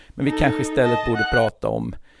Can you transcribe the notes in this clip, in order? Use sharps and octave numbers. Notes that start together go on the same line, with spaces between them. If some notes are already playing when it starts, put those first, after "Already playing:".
D#4 A4
D#5 A5
F#5 F#6